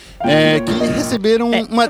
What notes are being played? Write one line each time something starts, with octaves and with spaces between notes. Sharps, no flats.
F5
A#2 G5
A#2
C#5
A#1
D#5
A#2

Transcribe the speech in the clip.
é, que receberam É, uma...